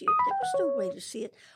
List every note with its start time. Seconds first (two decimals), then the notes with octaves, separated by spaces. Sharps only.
0.08 D#6
0.19 B5
0.31 G5
0.43 F#5
0.54 C#5